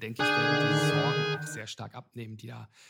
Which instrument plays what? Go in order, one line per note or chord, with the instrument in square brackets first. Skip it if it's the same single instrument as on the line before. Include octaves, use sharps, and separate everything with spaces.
[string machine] D3 D#3 [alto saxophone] D4 [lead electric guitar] G#4 G#5 [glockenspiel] F#6 G6 D#7